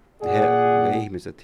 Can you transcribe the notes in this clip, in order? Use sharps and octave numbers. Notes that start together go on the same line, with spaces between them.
A#2 G#4 D5 F#5